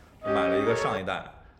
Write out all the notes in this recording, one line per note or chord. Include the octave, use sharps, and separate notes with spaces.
C#4 G4 D#5
A4 A#4 C#5